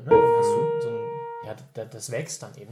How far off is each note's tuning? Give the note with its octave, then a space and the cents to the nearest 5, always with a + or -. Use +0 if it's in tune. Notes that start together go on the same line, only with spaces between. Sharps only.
A#4 +5